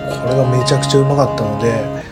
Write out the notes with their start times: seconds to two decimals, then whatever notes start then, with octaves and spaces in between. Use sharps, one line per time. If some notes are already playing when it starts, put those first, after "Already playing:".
Already playing: C#3 D#5 F5
0.10 G#3
0.27 C#3 G5
0.44 G#3
0.60 C#3 A#5
0.77 G#3
0.94 C#3
1.09 G#3
1.27 C#3
1.44 G#3
1.59 C#3
1.77 G#3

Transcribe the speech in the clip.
これがめちゃくちゃうまかったので